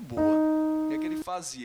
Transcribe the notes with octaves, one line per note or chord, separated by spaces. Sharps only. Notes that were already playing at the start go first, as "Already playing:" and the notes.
D#4